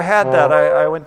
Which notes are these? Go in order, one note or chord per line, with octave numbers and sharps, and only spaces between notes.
C3
C5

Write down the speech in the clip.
had that. I, I went